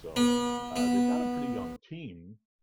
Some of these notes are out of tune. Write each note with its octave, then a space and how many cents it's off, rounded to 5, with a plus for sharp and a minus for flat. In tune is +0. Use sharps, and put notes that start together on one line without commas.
B3 -35
B3 -15